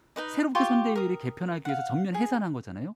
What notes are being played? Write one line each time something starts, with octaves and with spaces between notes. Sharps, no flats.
D#4 B4 D#5
F4 G4 C6 C#6
A#4 D#6
F5 F#5
G#4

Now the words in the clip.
새롭게 선대위를 개편하기 위해서 전면 해산한 거잖아요.